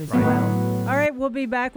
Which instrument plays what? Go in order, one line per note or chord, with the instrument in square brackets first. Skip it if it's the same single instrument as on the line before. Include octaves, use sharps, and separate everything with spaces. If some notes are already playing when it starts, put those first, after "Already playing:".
[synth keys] A2 F#3 B3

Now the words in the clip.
as Right. well. All right, we'll be back.